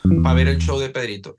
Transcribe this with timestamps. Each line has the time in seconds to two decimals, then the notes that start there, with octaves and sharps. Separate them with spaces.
0.05 F#2
0.11 E3
0.17 E2